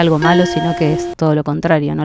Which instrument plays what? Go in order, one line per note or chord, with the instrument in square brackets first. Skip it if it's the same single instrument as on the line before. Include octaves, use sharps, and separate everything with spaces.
[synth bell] F4 F5